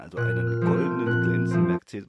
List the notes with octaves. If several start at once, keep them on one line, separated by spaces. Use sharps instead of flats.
A#2 F#6
F6
F3 A3 C4
F6
A#2 F#6
F3 A3 C4